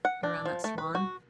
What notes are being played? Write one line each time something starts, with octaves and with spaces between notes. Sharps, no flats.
F#5
D4
F3
A3
B4
F#4